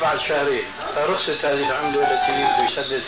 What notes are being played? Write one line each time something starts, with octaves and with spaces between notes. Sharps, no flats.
A5
A5
G5
F#5
G5
G5
G#5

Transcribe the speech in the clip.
بعد شهرين. فرخصت هذه العملة التي بده يسدد